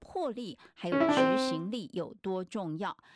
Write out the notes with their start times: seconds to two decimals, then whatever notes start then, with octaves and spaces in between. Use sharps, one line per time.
0.92 C#4
1.00 E4
1.09 D4
1.17 C4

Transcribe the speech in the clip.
魄力还有执行力有多重要？